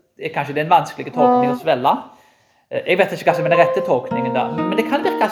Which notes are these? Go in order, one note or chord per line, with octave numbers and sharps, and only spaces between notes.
B3
C5
C6
A#3
D#4
A#4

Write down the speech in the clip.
er kanskje det en vanskelig tolkning å svelge. Uh, jeg vet ikke hva som er den rette tolkningen, da, men, det kan virke